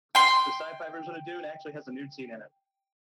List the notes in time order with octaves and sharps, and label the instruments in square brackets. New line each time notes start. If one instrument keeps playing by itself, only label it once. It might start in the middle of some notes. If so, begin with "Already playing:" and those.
[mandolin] G5 C6